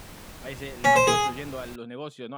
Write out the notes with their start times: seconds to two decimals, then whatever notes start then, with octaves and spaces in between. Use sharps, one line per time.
0.84 C#4
0.96 C5
1.07 G#4